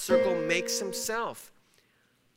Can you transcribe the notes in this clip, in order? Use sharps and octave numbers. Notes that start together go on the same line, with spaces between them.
A#3 C5